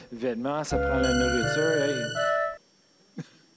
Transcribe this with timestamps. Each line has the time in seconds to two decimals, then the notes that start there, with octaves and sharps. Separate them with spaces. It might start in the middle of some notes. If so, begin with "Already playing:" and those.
0.71 C#2 C#3 B4 F5
1.03 F#6
1.43 B2 D3 E3 D5
2.15 D5 E5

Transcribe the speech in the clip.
vêtements, ça prend la nourriture.